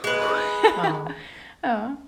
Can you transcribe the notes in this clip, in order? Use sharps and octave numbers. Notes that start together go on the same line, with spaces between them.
G#3 B4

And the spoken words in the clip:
Ja, ja.